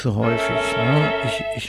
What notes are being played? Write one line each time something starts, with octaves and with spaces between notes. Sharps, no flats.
C#4 A4 A#4 E5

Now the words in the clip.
so häufig. Ne? Ich, ich